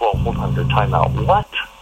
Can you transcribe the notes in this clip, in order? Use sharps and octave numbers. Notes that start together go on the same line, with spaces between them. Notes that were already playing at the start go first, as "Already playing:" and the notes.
D1 C3 F#3 A#3